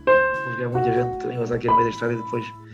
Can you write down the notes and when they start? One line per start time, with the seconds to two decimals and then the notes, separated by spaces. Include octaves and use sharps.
0.07 C5
0.75 F#4
1.68 B5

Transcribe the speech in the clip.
Porque há muita gente tem a cair no meio da estrada e depois